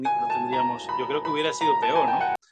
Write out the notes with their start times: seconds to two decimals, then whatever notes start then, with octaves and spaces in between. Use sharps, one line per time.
0.05 G#5
0.30 A5
0.53 A#5
0.89 B5
1.25 B5
1.61 A#5
1.82 A5
1.95 G#5
2.08 G5
2.21 F#5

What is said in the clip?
no tendríamos, yo creo que hubiera sido peor, ¿no?